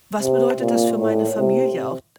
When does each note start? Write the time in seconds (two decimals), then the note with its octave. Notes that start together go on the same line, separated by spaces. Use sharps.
0.20 C3
0.60 A#2
0.99 A2
1.38 C3